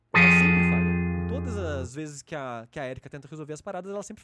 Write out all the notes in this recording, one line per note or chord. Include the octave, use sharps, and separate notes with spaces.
F2 C#3 F3 G#4 A4